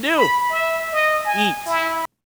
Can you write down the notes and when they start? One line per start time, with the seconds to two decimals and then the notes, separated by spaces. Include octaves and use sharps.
0.18 B5
0.50 E5
0.93 D#5
1.26 G#5
1.66 E4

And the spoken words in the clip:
do? Eat.